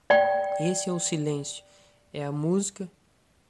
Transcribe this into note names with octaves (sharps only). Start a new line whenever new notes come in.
D5 G5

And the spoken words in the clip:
Esse é o silêncio, é a música